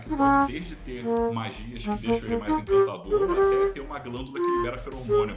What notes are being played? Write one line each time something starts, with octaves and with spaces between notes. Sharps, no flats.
D#4
C#4
A#3
G#3
A#3
A#3
D#4
G4
G#4
G4
F4
G4
F4
G#4